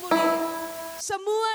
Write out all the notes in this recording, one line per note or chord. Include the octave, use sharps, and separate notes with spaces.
E4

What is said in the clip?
mulia, semua